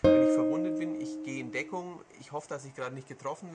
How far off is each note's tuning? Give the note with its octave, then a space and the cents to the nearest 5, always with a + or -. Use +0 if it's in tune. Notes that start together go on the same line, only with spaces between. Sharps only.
D#4 +0 C5 +25